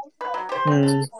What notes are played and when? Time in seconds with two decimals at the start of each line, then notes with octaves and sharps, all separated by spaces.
0.21 B4
0.34 F#3
0.49 G4 C5
0.67 C4
0.83 A4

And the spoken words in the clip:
Hmm.